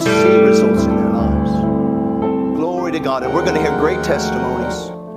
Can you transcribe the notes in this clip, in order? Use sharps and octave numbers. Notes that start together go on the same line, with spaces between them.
G2 G3 A3
D#2 F#3 G#3 A#4 F#5 G5